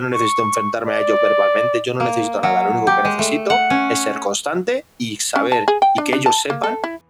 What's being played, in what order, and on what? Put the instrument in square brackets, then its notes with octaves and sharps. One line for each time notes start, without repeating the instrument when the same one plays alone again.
[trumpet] C#6
D5
[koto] A#3
F#3
G4
G#3
A3
F#5
C#4
[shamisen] C#4
A5
G#4
G5
D4
D4
A5
A#3
A4
E4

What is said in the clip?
no necesito enfrentarme a ellos verbalmente, yo no necesito nada, lo único que necesito es ser constante y saber y que ellos sepan